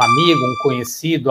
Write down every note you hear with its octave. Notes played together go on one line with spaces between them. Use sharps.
D6